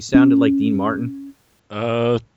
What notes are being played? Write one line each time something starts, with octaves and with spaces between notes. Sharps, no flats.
C#4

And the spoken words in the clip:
sounded like Dean Martin. Uh,